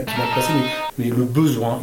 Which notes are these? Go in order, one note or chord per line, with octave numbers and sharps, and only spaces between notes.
A3
A#4
A4
D#4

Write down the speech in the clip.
qui m'a placé, mais, mais le besoin.